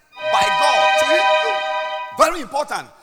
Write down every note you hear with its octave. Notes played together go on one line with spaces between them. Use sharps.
D#5 G5 B5 D#6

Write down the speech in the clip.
by God to you. Very important.